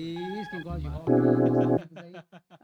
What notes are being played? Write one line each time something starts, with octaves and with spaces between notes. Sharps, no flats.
G#5
D2
B2 C4 D4 E4 F#4 G#4